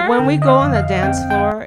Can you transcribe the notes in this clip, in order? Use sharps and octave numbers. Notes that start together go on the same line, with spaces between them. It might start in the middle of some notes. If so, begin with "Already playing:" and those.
D3 G5
D#5
F5
F2
F5
C4 G5
G5